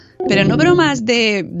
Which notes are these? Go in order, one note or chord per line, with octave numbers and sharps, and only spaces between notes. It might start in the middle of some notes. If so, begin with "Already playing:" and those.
F#4
C4
D#3
F#3
D3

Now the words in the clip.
Pero no bromas de,